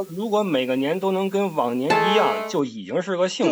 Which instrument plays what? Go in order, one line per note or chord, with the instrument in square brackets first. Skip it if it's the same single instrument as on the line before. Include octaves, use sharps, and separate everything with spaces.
[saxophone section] G#3 A3 [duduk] G#4 [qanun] A5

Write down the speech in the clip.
如果每个年都能跟往年一样，就已经是个幸福。